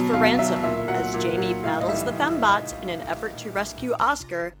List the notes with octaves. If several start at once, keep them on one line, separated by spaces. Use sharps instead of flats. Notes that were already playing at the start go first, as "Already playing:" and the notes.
Already playing: B2 F#3
B2 F5
F#3 E5
A#2 E5
F#3 F#5
A#2
F#3
A2 F5
D#5
E3 G3 E5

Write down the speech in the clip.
for ransom. As Jamie battles the fembots in an effort to rescue Oscar,